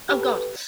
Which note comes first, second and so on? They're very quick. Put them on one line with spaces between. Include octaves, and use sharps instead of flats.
G4 B4 A4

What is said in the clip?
Oh God.